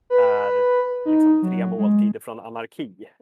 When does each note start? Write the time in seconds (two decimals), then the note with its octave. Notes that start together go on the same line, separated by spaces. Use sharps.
0.10 B4
1.05 D#4
1.42 F#3
1.78 G#3